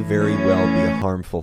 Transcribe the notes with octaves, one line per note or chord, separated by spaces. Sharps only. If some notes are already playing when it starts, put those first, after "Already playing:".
Already playing: A2 E3
C#4